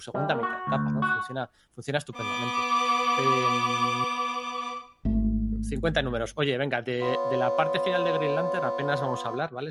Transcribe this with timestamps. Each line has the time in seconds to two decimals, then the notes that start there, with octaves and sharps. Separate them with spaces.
0.14 G3
0.30 A#3
0.43 F#4
0.67 D2
1.02 F#4
2.17 B3 D6
5.05 G#1 A3
7.00 B3 F4 C#5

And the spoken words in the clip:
segunda mitad de etapa, ¿no? Funciona, funciona estupendamente. Em, 50 números. Oye, venga, de, de la parte final de Green Lantern apenas vamos a hablar, ¿vale?